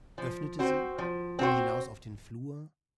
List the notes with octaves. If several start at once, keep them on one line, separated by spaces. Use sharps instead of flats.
F3
C4 F#4 C5
F3
C4 F#4 C5